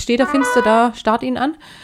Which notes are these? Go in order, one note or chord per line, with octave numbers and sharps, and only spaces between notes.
F#4
D4
D#5
B4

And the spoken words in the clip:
Steht er finster da, starrt ihn an